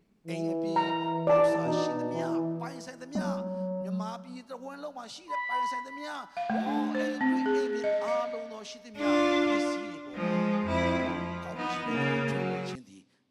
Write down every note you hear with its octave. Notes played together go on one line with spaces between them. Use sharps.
E3
A#5
E3 D5 A5
B2 D4 D#4
E3
F#3
B5
F5
A3
D4
C5
C4
G#4
D#5
D#5
D4 F4
F3 G#3
F2 E4
F3
B3 D#4
C#3 A#3
F#3